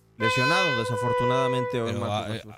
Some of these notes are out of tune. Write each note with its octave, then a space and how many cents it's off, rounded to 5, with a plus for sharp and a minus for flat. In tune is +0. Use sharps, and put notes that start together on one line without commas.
B4 +45
B4 +5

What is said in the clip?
lesionado desafortunadamente hoy ah, Rashford.